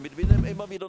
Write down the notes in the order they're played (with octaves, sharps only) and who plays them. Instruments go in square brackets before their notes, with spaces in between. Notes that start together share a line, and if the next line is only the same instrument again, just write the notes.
[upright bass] F2
A#2
E3